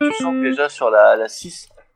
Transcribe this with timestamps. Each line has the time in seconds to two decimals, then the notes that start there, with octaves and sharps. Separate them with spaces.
0.01 D4
0.10 A4
0.20 C4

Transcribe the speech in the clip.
Tu sens que déjà sur la, la 6,